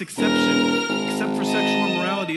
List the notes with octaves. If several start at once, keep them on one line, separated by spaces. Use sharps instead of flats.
E1 A#4 F6
G#1
D#5 A5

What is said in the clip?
exception, except for sexual immorality,